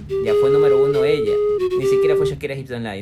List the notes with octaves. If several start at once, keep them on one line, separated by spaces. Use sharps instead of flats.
G4
G#4
A4
G#4
F#4
F#4
G4